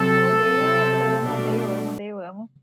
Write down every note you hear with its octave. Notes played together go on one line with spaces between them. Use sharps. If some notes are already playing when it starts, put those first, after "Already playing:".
Already playing: C3 F#3 C4 A4
C3 F#3 C4
B2 A3 D4